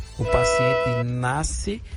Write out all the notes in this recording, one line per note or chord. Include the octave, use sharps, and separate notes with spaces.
B4 E5